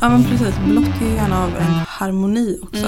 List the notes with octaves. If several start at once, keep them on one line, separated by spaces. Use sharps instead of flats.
C3
G2
B2
D1
D4
F#2
E1
D2
F1
E3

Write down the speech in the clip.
Ja men precis, blått ger ju gärna av en harmoni också.